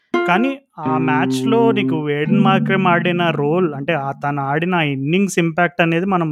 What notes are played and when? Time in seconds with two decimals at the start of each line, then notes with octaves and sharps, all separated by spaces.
0.14 F4
0.86 C3
2.24 D3 G3 A3 A#3 C4 B4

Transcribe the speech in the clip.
కానీ ఆ మ్యాచ్లో నీకు వేడన్ మార్క్రమ్ ఆడిన రోల్ అంటే ఆ తను ఆడిన ఇన్నింగ్స్ ఇంపాక్ట్ అనేది మనం